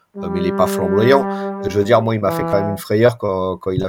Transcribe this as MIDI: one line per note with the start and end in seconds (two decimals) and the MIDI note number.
0.15 2.09 55
2.27 2.74 52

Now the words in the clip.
mais il est pas flamboyant. Je veux dire, moi, il m'a fait quand même une frayeur quand, quand il a